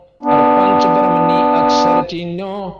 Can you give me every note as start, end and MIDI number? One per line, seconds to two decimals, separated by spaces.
0.23 2.00 59
0.23 2.00 62